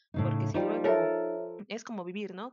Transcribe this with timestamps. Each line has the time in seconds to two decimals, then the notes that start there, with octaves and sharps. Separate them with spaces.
0.14 A2 C#3 D#4
0.54 F3 G3 D#4
0.84 A4 A#4 C#5 E5